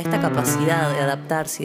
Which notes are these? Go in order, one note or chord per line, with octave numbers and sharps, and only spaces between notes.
E3
C#4
C3
B2
D3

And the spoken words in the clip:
esta capacidad de adaptarse